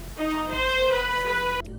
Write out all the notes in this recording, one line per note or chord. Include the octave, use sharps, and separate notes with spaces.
D#4
C5
B4
B4